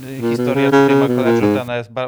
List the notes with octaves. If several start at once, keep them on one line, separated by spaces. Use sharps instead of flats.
A#2
B2
C#3
C#3
C#3
B2
A#2
G#2